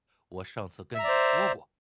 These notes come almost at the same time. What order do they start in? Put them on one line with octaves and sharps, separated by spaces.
E5 A#5 D5 C5